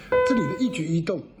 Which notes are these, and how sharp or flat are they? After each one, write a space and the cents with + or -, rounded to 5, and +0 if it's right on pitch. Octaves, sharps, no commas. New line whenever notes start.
B4 +30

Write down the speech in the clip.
这里的一举一动